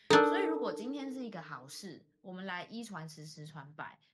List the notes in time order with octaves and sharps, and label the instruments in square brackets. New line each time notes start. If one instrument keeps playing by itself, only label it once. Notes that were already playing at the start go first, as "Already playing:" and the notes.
[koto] D4 D#4 [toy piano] A4 A#4